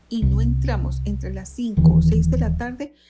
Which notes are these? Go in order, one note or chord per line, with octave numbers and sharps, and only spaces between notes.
C2
D#1 D#3 E3